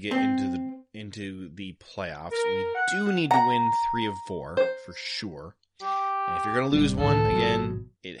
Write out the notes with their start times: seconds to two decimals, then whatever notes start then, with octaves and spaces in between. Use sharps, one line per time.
0.11 C4
2.31 A#4
2.75 F#5
3.31 F#5 A#5
4.57 C5
5.82 G4
6.73 D1 G3 D4
7.00 C#2 A2 D#3 A4
7.28 G#1 B2 F#3